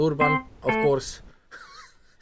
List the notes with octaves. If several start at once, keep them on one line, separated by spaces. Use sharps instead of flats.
C4 C5
A3 A4